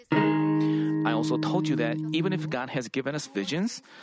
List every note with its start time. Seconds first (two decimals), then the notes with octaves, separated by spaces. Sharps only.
0.12 D#3 G#3